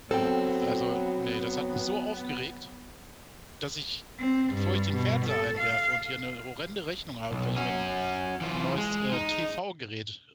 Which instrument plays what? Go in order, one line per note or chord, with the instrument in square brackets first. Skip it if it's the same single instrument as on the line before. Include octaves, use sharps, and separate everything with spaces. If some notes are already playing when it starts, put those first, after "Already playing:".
[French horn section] F#3 [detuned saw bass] B3 [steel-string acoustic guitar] C4 [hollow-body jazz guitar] A4 G5
[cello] C4
G2
B2
A4
F5
[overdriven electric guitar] B1
C#4 F#4
E3 F4
G#3
D#4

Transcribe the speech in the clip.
Ja, also nee, das hat mich so aufgeregt, dass ich, bevor ich den Fernseher einwerfe und hier eine horrende Rechnung habe, weil ich mir ein neues äh, TV-Gerät